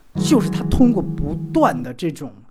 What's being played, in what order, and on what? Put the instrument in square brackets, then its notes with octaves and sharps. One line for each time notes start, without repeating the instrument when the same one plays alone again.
[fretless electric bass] D#3 E3 F#3 G#3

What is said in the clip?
就是他通过不断的这种